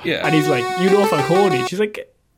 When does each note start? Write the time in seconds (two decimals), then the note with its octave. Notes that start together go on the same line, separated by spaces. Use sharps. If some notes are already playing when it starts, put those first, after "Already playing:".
0.24 F#4
0.88 G4
1.04 A4
1.19 G4
1.35 F#4
1.51 F#4